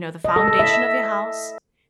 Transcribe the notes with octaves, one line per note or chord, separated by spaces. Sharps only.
D#5
A4
A4
E5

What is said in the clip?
know, the foundation of your house.